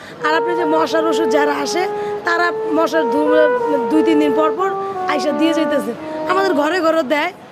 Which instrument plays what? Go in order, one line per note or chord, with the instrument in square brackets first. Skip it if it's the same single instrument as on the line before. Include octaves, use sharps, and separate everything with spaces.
[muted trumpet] A#4
A4
G#4
A4
A#4
B4
A#4
A4
G4
F#4
D4
D#4